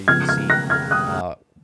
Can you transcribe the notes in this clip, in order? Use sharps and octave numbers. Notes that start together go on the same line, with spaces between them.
C#3 F3 G#3 B3 F6 G#6
F6 G#6
F#6 A#6
F6 G#6
D#6 F#6